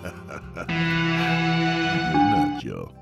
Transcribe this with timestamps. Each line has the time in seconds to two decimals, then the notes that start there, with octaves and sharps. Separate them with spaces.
0.69 E3 F#5
2.14 D4